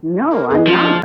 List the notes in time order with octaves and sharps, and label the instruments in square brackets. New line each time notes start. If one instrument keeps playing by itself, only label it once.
[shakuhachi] A#4
[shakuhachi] B3 [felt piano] G#4 D#5
[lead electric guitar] F3 [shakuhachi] C#4
[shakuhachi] D4